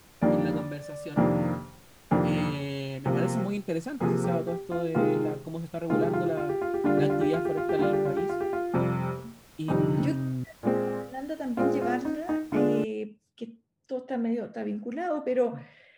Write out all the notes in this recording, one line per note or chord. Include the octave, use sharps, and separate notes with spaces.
F2 D#3 G3 A#3 D4 D5
F2 C3 D#3 A#3 D4
F2 C3 D#3 A#3 D4
C3 F3 A#3
C3 F3 A#3 G#4
G4
G4
F4
C3 D#3 G#3 F4
C3 D#3 G#3 F4
G4
F4
G4
F4
G4
F4
G4
D3 G3 D4 F4
G4
F4
G4
F4
G4
F4
G4
D3 G3 D4 F4
G4
F4
G4
F4
G4
F4
F2 C3 G3
F2 C3 G3 D#4
A#2 G#3 C4
A#2 G#3 C4 F4
F4
D#4
D#4
D3 G#3 D4 F4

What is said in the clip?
en la conversación. Eh, me parece muy interesante asociado a todo esto de la, cómo se está regulando la, la actividad forestal en el país. Y, yo, mm, Fernanda, también llevarla, eh, que todo está medio está vinculado, pero